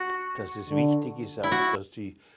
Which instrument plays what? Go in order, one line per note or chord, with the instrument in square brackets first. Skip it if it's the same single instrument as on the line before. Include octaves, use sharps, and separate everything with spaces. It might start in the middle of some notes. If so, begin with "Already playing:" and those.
Already playing: [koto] F#4
[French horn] D3
[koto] E4
F#4